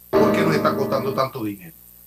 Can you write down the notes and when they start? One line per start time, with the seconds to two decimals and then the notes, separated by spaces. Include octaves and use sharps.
0.13 A1 D#2 G3 G#3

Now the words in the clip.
por qué nos está costando tanto dinero.